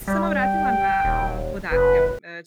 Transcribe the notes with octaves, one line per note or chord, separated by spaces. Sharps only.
G3
G5
D#1
F#1 B4